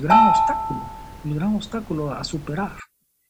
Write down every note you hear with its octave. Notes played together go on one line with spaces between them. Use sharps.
E5 G#5 A5 E6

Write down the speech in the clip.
gran obstáculo, el gran obstáculo a superar.